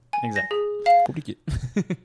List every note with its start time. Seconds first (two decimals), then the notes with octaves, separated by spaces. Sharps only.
0.13 G#5
0.36 A#6
0.51 G#4
0.86 F5